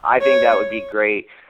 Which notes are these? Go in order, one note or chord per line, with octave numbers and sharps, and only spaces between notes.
C#5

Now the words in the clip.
I think that would be great.